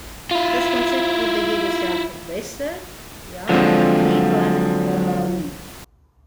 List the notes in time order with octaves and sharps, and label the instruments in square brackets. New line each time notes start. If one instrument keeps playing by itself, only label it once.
[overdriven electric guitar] E4 F4
[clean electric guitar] D3 [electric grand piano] F3 G#3 C4 [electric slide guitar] F#3 F4